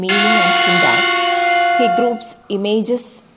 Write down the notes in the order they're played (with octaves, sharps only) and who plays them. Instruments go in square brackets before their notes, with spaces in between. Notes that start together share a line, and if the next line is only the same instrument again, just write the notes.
[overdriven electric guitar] F4 F#4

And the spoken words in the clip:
meaning and syntax. He groups images